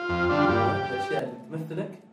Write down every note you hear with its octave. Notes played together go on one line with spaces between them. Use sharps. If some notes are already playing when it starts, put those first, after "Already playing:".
Already playing: F4
F2
D3 G3 D4
F4
G2 G4